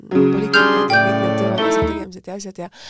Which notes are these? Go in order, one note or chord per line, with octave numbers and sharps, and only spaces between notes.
C#3 F#3
G3 D4 G#4 C6 F6 G6 F7
A2 D5 G5 G6
A3 D#4 E4 G7